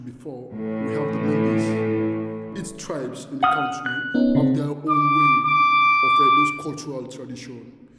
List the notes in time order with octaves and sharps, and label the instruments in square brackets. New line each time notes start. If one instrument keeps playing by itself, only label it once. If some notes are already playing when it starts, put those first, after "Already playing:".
[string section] A2 E3
[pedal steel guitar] F#5 D#6 F6
F#6
[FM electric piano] B3 C#4 D#4
C#3 C4
[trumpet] D6
D6